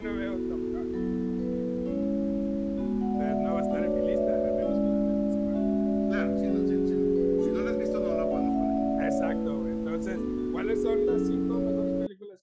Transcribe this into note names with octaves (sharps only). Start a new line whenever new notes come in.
B3 E4 A4
F#4
A4
F#3 B3 E4 A4
B4
G#3 C#4 E4 C#5
G#3 B3 F#4
F#5
D5
E5
D5
A3 D4 F#4 D5
C#5
B4
C#5
E5
G#3 C#4 E4 D5
G#3 C#4 F#4 E5
D5
B4
F#3 C#4 F#4 G#4
F#4
G#4
B4
A3 D4 F#4 B4
C#5
D5
D5
E5
A3 C#4 E4 F#5
E5
D5
C#5
A3 E4 B4
B3 D4 F#4 A4
F#4
G#4
G#4
F#3 C#4 E4 A4
C#5